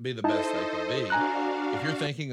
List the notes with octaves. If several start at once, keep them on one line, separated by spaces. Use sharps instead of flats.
D#4 E4 A4 C5 D#5 A5
D4 F#4 F5 G#5 A#5 F#6